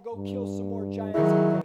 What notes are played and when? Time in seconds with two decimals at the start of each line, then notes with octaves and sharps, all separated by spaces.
0.15 G2
1.14 D#3 F#3 E4 G#4